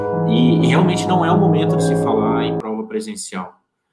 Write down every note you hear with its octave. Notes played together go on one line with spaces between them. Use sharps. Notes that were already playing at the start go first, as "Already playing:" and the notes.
Already playing: G#2 B4
E3
A1
A1
G#2
E3
G#2
E3
C#5
A1 C5
A1
A1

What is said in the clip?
E, e realmente não é o momento de se falar em prova presencial.